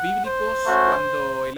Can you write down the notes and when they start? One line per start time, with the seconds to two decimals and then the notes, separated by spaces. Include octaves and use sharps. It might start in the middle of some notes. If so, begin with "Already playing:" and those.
Already playing: F#5
0.26 C5
0.66 A3 C#4 F#4